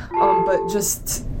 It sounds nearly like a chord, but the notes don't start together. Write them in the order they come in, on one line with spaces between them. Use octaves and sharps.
F4 A5 G4 A4